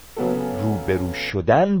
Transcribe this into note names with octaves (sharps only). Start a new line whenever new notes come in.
C#3 F#3 B3 F#4 A4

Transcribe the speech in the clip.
روبرو شدن